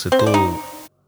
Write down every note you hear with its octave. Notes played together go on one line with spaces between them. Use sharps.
C4
C5
D5
D#4